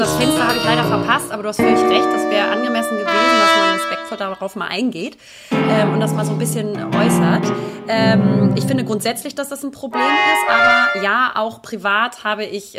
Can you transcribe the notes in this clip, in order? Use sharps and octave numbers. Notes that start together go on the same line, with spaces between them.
D#2
D#4
E3
A#4
D#3
A#1
A#3 D#4 F#4 D5
E4
D#3 G3 A3 C4 C#4
C2
A#2 D#3 F3 G3
B2 G#3
A#2 C#3 F#3 G3 C4
F#4 G#4 D#5 A#5
D5 F5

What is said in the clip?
das Fenster habe ich leider verpasst, aber du hast völlig recht. Das wäre angemessen gewesen, dass man respektvoll darauf mal eingeht ja. ähm, und das mal so ein bisschen äußert. Ähm, ich finde grundsätzlich, dass das ein Problem ist, aber ja, auch privat habe ich